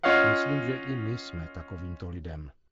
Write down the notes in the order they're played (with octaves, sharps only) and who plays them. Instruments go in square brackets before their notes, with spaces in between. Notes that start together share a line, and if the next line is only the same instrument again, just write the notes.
[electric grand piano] C#4 F4 C#5 D#5 F5 F#5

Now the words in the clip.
Myslím, že i my jsme takovýmto lidem,